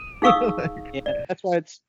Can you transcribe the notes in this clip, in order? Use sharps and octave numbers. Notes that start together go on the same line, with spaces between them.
D#4 G#4 F5 C#6 D#6 E6
D5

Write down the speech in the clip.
Like, Yeah, that's why it's.